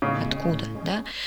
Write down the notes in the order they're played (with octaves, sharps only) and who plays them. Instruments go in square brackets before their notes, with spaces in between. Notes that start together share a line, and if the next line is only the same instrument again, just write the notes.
[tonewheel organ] A2 [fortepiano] C#3
[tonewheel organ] G#3 C#4
A2
G#3 C#4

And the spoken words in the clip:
откуда, да.